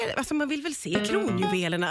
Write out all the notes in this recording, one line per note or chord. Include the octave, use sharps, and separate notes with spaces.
G#3
A3
A#2
G#4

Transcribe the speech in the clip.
alltså man vill väl se kronjuvelerna.